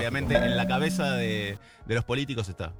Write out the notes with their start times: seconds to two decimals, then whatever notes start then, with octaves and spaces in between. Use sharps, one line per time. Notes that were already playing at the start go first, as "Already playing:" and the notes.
0.22 D#2 C3
0.35 F#3 C4 D5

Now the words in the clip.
obviamente en la cabeza de, de los políticos está.